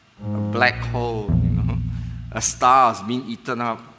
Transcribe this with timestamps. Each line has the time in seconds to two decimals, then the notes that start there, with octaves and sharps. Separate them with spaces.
0.19 G#2
0.71 A#1
1.29 A#1 E2